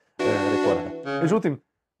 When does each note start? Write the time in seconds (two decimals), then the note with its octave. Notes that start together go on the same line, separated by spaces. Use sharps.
0.19 E3 D4 F#4
0.63 E3
1.05 C#3